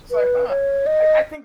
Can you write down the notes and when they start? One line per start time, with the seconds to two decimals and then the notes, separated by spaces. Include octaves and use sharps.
0.11 B4
0.49 C#5
0.86 D#5